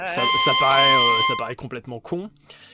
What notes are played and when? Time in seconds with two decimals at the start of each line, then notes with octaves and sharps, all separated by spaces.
0.19 C6
0.74 C6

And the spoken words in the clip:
ça, paraît, euh, ça paraît complètement con.